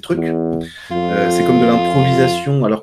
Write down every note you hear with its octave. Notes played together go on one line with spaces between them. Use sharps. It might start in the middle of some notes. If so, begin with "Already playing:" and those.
E2
F2 F4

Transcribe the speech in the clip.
truc. Euh, c'est comme de l'improvisation alors